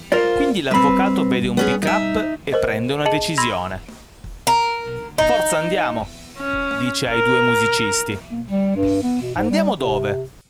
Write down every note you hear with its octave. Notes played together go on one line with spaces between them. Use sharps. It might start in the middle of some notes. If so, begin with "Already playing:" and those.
F4 A#4 C5 D5
G2 C4 B4 B5
B3 C#4 G#4
D#4 E5
A#4 C5 D#5
G#4 D#5 A5 C#7 F#7
B5 C6 E6 G#6 A#6
A#4
D#4
C#4
A#4
A#3
G3
G2
B3
B2
G#2
G3
C3